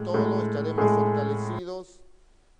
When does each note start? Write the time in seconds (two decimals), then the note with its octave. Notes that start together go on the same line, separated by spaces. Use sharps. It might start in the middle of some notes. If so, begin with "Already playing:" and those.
Already playing: A2 G#3
0.14 A2 G#3
0.78 A2 G#3 G#4